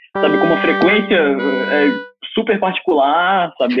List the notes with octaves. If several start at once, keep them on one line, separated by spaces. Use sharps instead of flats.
G3 G4
B4